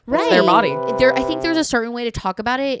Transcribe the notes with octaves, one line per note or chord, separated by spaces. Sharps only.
E4 B4
C3